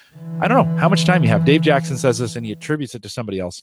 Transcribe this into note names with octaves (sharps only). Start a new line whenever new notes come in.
D3 E3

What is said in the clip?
I don't know how much time you have. Dave Jackson says this and he attributes it to somebody else.